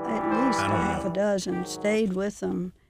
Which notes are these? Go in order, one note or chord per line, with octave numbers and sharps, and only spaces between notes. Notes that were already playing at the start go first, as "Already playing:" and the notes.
Already playing: G2 E3 G3
C5
F#4
G#2 D#3 F#3 G4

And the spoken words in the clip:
At least a half know. a dozen stayed with them